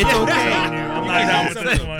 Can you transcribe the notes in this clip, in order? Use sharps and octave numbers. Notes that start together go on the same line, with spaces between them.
D#4 A4 A#4
A#2 D#4 A#5
B2
D#4 F5 G5 A5
G#5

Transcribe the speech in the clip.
It's I'm okay. you, I'm not down with this one.